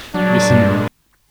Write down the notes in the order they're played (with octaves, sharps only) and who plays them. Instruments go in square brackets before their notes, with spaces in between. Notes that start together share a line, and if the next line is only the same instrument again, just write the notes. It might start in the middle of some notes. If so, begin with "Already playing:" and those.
[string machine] A#2 G#3 [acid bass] F#3 [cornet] D4
[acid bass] G2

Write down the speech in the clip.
wir sind